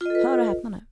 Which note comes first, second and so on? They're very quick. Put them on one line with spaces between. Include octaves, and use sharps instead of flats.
F4 D#5 A4 B4